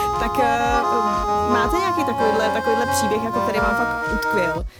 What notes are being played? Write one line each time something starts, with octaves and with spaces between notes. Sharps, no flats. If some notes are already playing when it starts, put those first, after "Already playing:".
Already playing: G#4
F4
C#4
C#4
G4
F4 G#4
G#3
G#3
F4
F4
C#4
G3 C5
C#4
C#4
C#4
F4
G3
A#3 A#4
D#4
D#4
D#4